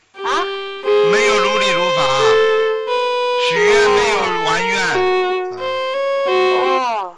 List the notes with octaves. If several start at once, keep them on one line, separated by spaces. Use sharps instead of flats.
G4
G#4 C5
A4
B4
G#4 A#4
A4
A#4
F#4
C5
C#5
F#4 C5